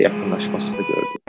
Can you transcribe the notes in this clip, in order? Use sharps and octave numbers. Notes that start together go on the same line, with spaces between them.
F3 G#3
B4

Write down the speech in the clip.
yakınlaşmasını gördük.